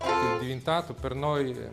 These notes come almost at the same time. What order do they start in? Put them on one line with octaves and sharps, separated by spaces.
E4 C4 F4 A4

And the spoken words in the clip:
che è diventato per noi,